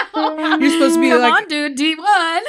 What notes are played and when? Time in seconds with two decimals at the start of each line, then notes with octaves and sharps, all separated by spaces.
0.16 D#4
0.38 D#4
0.61 E4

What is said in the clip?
You're supposed to be Come like, on, dude, D1.